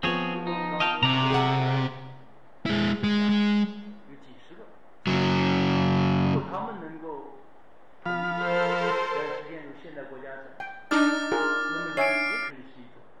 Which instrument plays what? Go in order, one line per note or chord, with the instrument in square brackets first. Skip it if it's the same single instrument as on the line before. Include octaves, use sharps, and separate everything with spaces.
[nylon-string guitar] F3 B3 [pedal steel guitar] C4 G#4 C#5
[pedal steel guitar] D#4
[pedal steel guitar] D#5 F5 G5 [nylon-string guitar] A5
[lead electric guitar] C3 [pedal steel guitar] F#4 D5 A#5
[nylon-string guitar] G#4 A4 F#5
[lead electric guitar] G#3 E4
G#3
G#3
[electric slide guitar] C#3 F#3
[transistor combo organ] F3 F5 B5
[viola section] A4 A#4 C5
[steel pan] G5
[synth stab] D4 D#4 [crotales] D6 F6 A6
[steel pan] F4 G#4 A#4
[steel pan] C#5 E5 G#5 [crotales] C7 D7